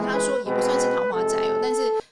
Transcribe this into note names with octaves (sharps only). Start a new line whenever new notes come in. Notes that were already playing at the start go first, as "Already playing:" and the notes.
Already playing: F2 E3 G#3
B4
B2 G#3 C4 B4
F2 C3 G#3 A4